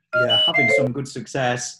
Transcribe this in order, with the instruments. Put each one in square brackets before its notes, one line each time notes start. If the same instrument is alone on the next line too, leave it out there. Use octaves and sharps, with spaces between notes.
[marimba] D#5 [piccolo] F6
[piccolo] F#7
[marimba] E5 F5 [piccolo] C7
[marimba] A4 C5 C#5